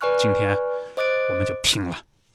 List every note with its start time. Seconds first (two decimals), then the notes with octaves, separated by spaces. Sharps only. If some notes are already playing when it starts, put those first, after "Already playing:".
0.01 B4 D5 G#5 C#6 F6 F#6
0.97 C5 D#5 D6 F#6 A6 D7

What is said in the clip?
今天我们就拼了。”